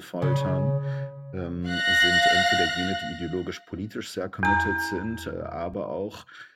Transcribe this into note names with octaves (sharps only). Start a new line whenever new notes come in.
C#3
F5 F#6 A#6
E2 A#5